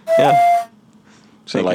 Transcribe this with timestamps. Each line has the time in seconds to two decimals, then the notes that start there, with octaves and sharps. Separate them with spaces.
0.09 E5
0.25 G#5
0.29 F5